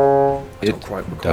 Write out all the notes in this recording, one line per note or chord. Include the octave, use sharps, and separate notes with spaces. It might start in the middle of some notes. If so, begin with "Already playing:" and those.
Already playing: C#3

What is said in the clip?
I it don't quite recall.